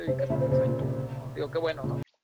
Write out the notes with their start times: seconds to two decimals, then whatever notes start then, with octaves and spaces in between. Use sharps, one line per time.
0.07 C3 C5
0.18 C#5
0.30 A#2 C#3 E5
0.40 C5
0.52 C3 C5
0.67 A#2
0.82 C3
1.84 A#2 C#3